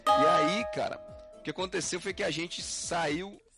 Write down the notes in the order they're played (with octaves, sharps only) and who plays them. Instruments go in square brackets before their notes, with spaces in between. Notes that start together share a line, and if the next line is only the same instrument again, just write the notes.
[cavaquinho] D#5 G#5